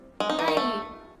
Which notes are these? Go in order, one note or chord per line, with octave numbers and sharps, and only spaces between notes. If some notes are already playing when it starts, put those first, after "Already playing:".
G#3
D#4
E3
D#3
A3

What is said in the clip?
ない